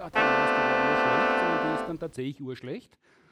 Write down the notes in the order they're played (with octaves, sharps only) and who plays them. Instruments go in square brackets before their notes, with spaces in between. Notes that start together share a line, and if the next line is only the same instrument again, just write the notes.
[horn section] A3 B3 C4 D4 F4 G4